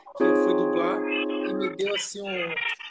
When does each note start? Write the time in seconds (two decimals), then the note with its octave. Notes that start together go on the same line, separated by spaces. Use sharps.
0.20 C4 D#4 F4 G#4 C#5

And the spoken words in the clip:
que eu fui dublar e me deu assim um,